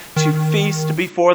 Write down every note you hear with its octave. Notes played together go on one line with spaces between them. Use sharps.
D#3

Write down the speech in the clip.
to feast before